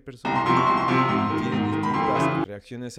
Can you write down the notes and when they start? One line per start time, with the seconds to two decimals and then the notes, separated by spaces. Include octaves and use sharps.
0.25 C2 A#5
0.35 C6
0.46 C3 F3 C6
0.57 C#6
0.67 C2 C6
0.77 C6
0.88 C3 F3 C6
1.09 G#2 C6
1.30 D#3
1.52 G#2
1.72 D#3
1.83 B5
1.94 F2 C6
2.15 C#3 E3